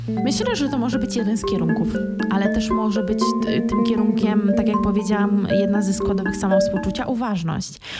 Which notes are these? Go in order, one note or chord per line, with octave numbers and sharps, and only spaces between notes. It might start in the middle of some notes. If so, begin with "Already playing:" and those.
Already playing: A#2
A3
G3 F#5
C5
D4
G3 C5
D#4
G4
A#3
A3 D#4
G3 C5
A3 D#4
A3 D#5
F#4
C5
A3
A#3 F#4
A3
D#5
A#3
F#4
A#3
A#3 A5
A3
G3 A#4
A3
D5
A#3
A3
G3 C6
A5
G3
A#4
D5
D#4
G4
D#4
D5
D#4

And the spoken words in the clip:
Myślę, że to może być jeden z kierunków, ale też może być tym kierunkiem, tak jak powiedziałam, jedna ze składowych samowspółczucia uważność.